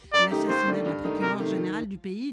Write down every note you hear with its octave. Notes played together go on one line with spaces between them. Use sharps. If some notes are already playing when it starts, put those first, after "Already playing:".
F#2 D5
D#3 A3 D#4 G4
D#2 C5
D3 A3 D4
G2
D#3 A3 D#4
C3 A#4
D#3 A3
D#3